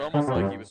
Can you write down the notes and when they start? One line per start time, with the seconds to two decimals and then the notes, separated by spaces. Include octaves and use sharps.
0.14 D3
0.27 C3
0.35 F2
0.41 G2